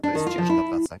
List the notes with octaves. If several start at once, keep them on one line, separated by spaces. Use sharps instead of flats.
D4
D#3
F4
F3
E4